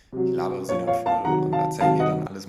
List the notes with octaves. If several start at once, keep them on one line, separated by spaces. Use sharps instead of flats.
C3 F#3
A#2 F3 C#5
C#5 F5
F5 A5
C3 D#3 F#3 F#5 A#5
F5 A5
C3 D#3 F#3 F5 A5
D#5 F#5